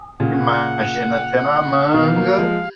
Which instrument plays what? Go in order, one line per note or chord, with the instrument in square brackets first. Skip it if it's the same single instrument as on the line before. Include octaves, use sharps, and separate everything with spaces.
[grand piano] A#2 C#3 [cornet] F#5
[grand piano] B2 D#3 [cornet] F5
[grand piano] F#3 A#3
F3 G#3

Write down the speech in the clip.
imagina ter na manga